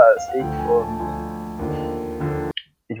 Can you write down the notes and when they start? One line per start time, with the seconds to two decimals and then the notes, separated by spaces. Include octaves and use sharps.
0.17 F5
0.28 F#5
0.39 D2 D3 F3 G5
0.59 G#5
0.80 A5
1.00 D2 D3 F3 G#5
1.59 D#2 D3 F3
2.20 D#2 D3 F3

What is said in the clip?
als ich und ich